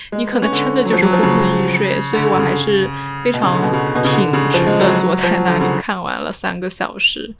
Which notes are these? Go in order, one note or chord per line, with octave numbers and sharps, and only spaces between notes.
G#3
B3
C#4
D3
F#3
F3
F#3
F3
C#3
D3
D3
C#3
B2
C#3
D3
B2
C#3
B2
C#3
D3
C#3
F3
G#3
F#3
F3
F#3
D3
C#3